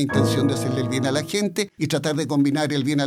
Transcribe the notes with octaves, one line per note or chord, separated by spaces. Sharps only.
A1 A#3 B3 C#6 G#6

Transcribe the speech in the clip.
intención de hacerle el bien a la gente y tratar de combinar el bien a